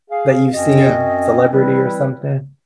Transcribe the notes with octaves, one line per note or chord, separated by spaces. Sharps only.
G#4 F5
F#2 C4 C#4 F#4 D#5
E3 G3 C4 E4 B4